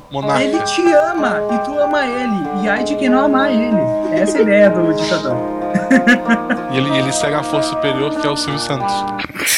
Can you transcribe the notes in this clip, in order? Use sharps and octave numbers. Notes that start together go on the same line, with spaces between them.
G#3
G4
G4
G#3
G4
G4
G4
D3
G#3
G#3
D#4
D#4
D#4
A#4
G#3
D#4
F3
F3
F3
A#3
F3
D#4
A#3
D#4
D4
D4
A#2
G3